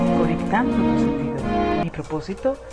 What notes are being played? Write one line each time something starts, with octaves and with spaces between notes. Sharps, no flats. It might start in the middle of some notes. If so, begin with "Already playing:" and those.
Already playing: F2 F3 A#3 C#4 F4
C#2 C#3 A#3 D#4
D#2 D#3 G#3 F4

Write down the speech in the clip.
conectando tus sentidos. Mi propósito